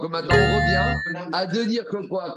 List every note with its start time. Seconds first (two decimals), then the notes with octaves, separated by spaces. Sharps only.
0.31 D2 A#2 G#4 F5 A6 A#6